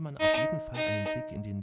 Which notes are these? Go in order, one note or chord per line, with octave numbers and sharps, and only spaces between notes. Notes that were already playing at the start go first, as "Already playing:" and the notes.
D#4
D#4